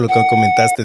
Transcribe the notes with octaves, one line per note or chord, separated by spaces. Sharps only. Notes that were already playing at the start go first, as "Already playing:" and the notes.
F#5